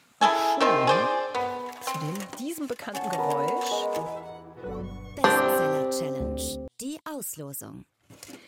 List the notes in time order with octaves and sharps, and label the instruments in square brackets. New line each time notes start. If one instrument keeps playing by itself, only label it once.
[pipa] E4 G#4 A4 G#5
D#3 C4 F4
G#4 C5 D5
B3
C4
[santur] C#4 F#5 A5
B3 A#4 B4
G#3
[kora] C4 G4 D5 [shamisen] D4
[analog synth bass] D2